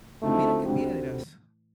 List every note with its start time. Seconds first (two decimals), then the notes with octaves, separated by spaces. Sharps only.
0.22 D2 D3 F3 A3 C4 D#4
0.65 D2 D3 A3 C4 G4